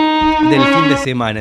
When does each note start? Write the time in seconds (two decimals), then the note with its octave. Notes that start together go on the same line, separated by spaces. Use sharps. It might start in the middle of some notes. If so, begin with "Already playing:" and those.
Already playing: D#4
0.57 C#4